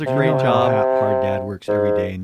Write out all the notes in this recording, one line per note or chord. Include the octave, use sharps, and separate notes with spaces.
C3
G#2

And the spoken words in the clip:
a do you great know job. How hard dad works every day, and